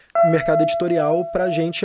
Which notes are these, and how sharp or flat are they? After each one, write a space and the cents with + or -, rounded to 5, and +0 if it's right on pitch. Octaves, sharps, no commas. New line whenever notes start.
E5 +35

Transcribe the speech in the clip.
mercado editorial pra gente